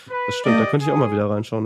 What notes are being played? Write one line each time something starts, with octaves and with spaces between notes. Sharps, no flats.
B4
G4 D5 D#5
G#4